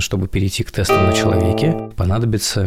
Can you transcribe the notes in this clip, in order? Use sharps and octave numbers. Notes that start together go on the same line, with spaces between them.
A2 G4 D#5